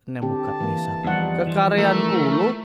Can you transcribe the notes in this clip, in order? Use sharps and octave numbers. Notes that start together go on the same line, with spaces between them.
D3 C4 G4 A5
E3 A#3
E2 F3 G3 D#4 F#5
E3 F3
A3 A#4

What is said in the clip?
Nebukadnesar. Kekaryaan ulu